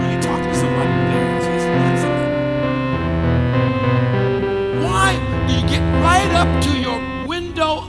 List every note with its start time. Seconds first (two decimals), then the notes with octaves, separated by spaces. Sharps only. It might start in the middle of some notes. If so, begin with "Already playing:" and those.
Already playing: C3 F3
0.23 B3
0.54 C3
0.83 F3
1.14 B3
1.43 F3
1.73 C3
2.03 D4
2.32 C3
2.63 C4
2.92 E2
3.23 B2
3.53 C4
3.83 B2
4.13 G3
4.42 G3
4.73 B2
5.03 C4
5.32 E2
5.63 E2
5.93 C4
6.24 E2
6.53 C4
6.83 C4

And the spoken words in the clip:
really talking to somebody today. It's, nuts, isn't it? Why do you get right up to your window